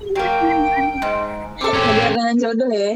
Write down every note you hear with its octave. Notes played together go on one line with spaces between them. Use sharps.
F#3 A#3 G5
G#2
C4 A4 D6
C#4 G4